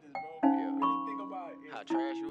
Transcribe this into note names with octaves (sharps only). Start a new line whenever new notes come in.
G5
C#4 D#4 C5 F5 G#5
B5 C#6
E4 G#5